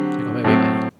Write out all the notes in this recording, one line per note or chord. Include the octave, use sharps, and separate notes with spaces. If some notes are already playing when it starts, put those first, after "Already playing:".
Already playing: D3 F#3 C4 G4
A2 F#3 C4